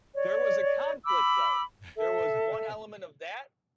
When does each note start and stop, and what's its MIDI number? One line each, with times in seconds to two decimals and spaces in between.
0.15 0.92 73
0.15 0.92 74
1.04 1.61 83
1.04 1.61 86
1.04 1.61 88
1.96 2.67 69
1.96 2.67 76